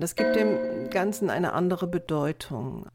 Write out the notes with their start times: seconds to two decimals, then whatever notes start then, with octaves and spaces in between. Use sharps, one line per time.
0.18 A#3 D#4 C5 E5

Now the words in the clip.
Das gibt dem Ganzen eine andere Bedeutung.